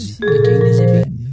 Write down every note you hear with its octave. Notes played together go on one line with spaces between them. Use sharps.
G#4
A#2 A4
F3 A#4
A#2 A#4
F3 C5